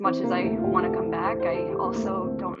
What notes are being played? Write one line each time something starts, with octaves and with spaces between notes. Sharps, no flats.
E3 C4
C3 A#3
A#3
D2 A3
F4
D2 G4
C3 A4
A4
E3
D2 C5
C3 C5
A4
E3 G4
D2 A#3
A3
D2 A#3
D2 C4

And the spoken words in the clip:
much as I want to come back, I also don't